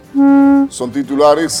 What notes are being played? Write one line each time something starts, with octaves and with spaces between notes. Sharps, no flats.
C#4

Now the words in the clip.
Son titulares